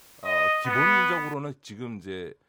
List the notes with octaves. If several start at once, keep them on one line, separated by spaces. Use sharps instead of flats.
D#5
B3